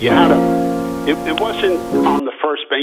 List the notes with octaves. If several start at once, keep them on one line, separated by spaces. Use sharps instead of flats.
F3 A#3 C#4 F4
G#3 C#4 F4 G#4 B4